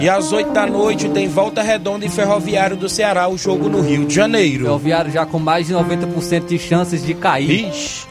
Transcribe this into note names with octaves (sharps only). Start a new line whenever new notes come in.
D#4
D4
C4
A#3
G3
D#3
D3
D#3
F3
D#3
D#3
F3
D3
D#3
D3
D#3
F3
F3
D4